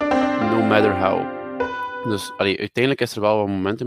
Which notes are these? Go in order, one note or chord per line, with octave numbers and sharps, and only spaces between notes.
D4
C4
D4
F4
G4
B4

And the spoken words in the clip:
no matter how. Dus allee, uiteindelijk is er wel wat momentum.